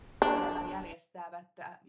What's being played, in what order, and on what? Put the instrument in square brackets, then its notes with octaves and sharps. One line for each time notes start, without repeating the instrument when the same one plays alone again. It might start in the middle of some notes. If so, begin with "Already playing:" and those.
[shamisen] D4